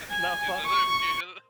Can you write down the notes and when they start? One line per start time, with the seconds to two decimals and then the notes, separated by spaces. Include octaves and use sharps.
0.11 G#5
0.65 C#6